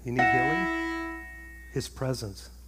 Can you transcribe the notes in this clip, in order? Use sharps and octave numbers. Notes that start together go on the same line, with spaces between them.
E4 F#5 A#6 C#7 E7